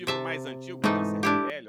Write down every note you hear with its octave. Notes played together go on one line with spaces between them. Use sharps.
C3 E5 A5
G#2 E3 A3 D#4
D4 E4 G4